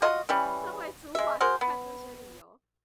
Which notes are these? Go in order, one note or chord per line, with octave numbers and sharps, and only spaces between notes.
F4 F#4 D#5
E3 G3 C#4
G#3 E5
F#4 G#4 A#4 C5
B3